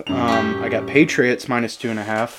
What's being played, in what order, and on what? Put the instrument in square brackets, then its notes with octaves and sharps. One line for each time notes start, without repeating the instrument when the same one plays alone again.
[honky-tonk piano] F#2 F7
[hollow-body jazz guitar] A2 G3 [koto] C#4 G4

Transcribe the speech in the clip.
Um, I got Patriots minus two and a half.